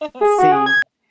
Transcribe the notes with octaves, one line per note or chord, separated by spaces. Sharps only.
G#4
F#4
G#4
G#6